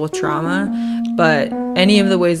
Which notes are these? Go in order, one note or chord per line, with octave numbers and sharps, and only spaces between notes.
F#4
E4
C#4
A#3
B3
A#3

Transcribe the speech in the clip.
with trauma, but any of the ways